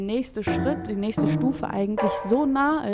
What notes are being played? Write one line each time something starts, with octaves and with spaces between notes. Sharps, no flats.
F#2 F3 G3 E4 F#5 A6
D#3 E3 D4 D#4
A#4 C#5 D5 G5 B5